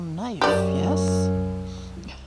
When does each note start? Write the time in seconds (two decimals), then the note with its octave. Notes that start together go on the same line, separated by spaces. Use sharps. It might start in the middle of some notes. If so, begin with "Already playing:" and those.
0.41 F#2 G4 D5